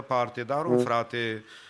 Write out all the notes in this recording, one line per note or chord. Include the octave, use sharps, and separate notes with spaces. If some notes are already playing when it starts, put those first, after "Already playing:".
B2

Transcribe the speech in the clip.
parte, dar un frate